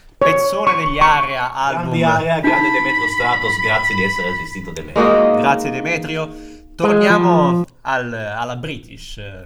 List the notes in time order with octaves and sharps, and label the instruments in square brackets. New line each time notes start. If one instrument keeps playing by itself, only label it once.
[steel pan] C#5
C#6
C#6
[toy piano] D4 D#4 [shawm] B5
[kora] G#3 A#3 D#4 F#4
[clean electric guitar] G#3
F3